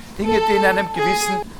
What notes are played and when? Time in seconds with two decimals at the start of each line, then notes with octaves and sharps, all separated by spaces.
0.25 A4
0.97 G#4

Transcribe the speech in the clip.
Dinge, die in einem gewissen,